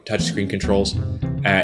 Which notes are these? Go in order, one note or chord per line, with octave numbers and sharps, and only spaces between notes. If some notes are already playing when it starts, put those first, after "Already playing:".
E3 F3 A3 B3
C#4
D2 F#3 G3 B3
F2 G#2 C3
D1 C3 E3 C4
C#3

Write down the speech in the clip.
touchscreen controls. Uh,